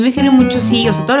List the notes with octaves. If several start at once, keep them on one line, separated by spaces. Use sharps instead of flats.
C#4
B3
A2
G4
D#3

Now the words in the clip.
me sirve mucho, sí, o sea, todos